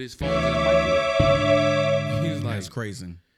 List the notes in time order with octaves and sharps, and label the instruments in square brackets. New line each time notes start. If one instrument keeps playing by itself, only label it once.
[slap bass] D2 E3 [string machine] C#5 E5 D6
[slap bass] G#2 D3 D4